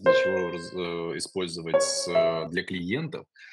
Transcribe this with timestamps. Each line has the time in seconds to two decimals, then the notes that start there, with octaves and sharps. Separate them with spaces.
0.06 C5
1.74 C#5
2.15 E5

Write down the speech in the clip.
Для чего э, использовать для клиентов